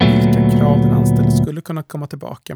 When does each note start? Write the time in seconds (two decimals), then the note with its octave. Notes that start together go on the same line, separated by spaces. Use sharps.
0.01 D2 A#2 F#3 A3 B3